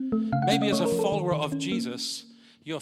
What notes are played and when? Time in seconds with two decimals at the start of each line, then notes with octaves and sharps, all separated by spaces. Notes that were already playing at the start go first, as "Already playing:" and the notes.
Already playing: C4
0.12 A3
0.33 C#3 F5
0.42 F#5
0.52 C#4
0.62 D#5
0.72 A3 C#5
0.85 A#4
0.92 F3
0.99 A4
1.12 D#3
1.32 D#3
1.52 C#4
1.72 A#3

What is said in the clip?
Maybe as a follower of Jesus, your